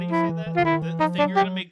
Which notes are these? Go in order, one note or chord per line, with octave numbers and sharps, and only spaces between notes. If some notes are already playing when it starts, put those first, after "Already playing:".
Already playing: F3
E4
E3
E3
F4
D3
D#3 E4
E3
F3 D#4
F#3 D4
G4